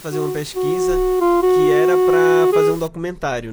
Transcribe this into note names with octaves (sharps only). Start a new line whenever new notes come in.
F#4
F#4
F4
F#4
G#4